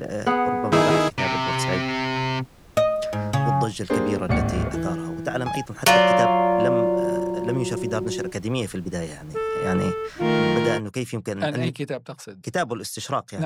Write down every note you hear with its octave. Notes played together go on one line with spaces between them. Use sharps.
B3 G#4 F#5
D#3 D#4 E4 G#4 E5
C3
D#5
G#2
C#3
A#3 D4 G4 G#4 C5
D1 G#1 D#2 D5 F#5 C#7
E3
G#5
F#3 F4 D5
A4
D#3 A3 F4 A#4